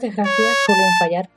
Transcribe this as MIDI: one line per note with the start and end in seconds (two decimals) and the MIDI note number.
0.25 0.65 73
0.68 1.06 81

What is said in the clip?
desgracia suelen fallar